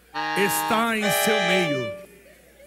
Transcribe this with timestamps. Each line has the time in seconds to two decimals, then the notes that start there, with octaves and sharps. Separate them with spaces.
0.15 D#3 G#5 A#5
1.02 G#4 D5 E5 G5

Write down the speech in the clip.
está em seu meio,